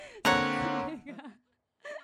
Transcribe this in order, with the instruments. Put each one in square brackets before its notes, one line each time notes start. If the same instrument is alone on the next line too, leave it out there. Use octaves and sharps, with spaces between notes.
[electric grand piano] D3 A#3 C4 [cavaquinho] C#5 F#5 A#5